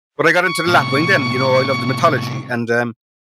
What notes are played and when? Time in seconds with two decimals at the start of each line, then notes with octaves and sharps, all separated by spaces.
0.45 C#6
0.67 A2 C3